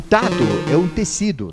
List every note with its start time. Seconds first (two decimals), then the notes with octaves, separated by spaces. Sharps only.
0.22 F#3
0.32 F3
0.41 D#3
0.50 F3
0.67 D#3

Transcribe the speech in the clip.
tato é um tecido,